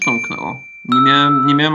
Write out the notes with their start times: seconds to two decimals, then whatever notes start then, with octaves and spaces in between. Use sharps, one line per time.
0.02 D7
0.92 E6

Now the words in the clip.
to umknęło. Nie miałem, nie miałem